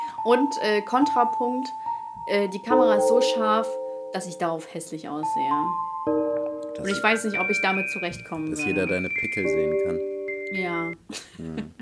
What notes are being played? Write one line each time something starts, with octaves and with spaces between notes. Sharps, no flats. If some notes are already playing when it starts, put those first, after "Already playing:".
Already playing: A#5
A5
A5
A#5
D#4 A4 C5 A#5
G5
A5
C6
D#4 A#4 D5
F6
G6
D7
D7
D#7
D#7
D7
D7
C7
D4 G4 D5
C7
C7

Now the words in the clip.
Und äh, Kontrapunkt, äh, die Kamera ist so scharf, dass ich darauf hässlich aussehe. Dass, Und ich weiß nicht, ob ich damit zurechtkommen dass würde. jeder deine Pickel sehen kann. Ja.